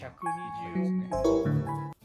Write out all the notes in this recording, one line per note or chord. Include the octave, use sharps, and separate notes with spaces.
G#5 C#6
F#3
G#1 C5 E5 G#5
E4 G4 A#4 B4 C#5 C#6
A2 D3
G#5 B5